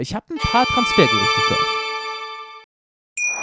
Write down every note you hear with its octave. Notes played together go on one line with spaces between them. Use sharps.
A4 D6